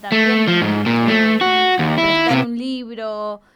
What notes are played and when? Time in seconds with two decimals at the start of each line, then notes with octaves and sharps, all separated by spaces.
0.12 A3
0.48 F3
0.62 G#2
0.86 A#2
1.08 A3
1.41 F#4
1.79 D#2
1.98 E4
2.31 C3